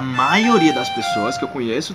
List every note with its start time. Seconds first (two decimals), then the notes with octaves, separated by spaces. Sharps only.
0.15 A5
0.43 G5
1.02 F5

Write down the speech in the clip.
maioria das pessoas que eu conheço